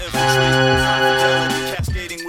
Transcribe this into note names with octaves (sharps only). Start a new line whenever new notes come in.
C3 G#5 F#6